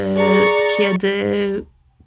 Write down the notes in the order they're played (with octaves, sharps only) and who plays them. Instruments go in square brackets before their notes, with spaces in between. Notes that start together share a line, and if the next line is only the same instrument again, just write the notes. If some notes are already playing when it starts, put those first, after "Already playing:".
[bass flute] G#4 [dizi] D5 [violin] A#5 C#6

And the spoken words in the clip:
kiedy